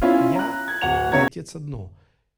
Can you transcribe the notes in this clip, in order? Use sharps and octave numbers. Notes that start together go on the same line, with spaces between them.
C#4 E4 F4
A#5 F#6
G#6
D1 F#5 F7
C#3 C#5 E5 A#5 G#6